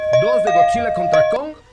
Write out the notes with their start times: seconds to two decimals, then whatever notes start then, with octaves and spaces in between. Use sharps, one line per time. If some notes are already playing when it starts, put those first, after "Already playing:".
Already playing: D#5
0.13 D#5
0.47 F5
1.14 D#5